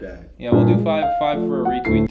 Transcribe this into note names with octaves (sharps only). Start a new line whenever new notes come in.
G2 A#2 D4 E4
G#3
F5
F3 A3
F#5
D2 A2 A3 E4 C7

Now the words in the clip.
that. yeah, we'll do five five for a retweet